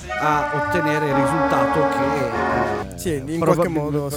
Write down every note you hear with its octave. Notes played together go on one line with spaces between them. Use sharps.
D#5 F#5
D4
D3 A#3 C#4
C#3 G#3 A#3 F4 F#4